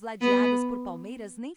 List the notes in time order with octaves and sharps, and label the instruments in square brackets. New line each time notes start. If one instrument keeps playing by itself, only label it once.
[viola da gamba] B3